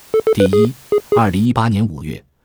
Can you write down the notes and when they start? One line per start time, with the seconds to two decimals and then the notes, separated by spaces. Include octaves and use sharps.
0.14 A4
0.27 A4
0.40 B4
0.53 G#4
0.92 G#4
1.12 G#4